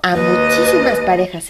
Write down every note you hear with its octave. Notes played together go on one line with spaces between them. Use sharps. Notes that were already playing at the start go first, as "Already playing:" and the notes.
D#2 B4 D#5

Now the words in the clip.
a muchísimas parejas